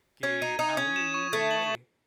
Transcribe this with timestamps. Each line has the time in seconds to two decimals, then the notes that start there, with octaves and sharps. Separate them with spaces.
0.23 C#4 G#6
0.41 D#4 D#7
0.59 D#4 D#6
0.77 C#4 G#6
0.96 E7
1.14 C#6
1.33 A3 G#6
1.51 F#7